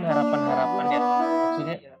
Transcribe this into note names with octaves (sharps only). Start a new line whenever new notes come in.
D4
B3
B3
D4
B3
E4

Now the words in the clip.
Makanya harapan-harapan ya. Maksudnya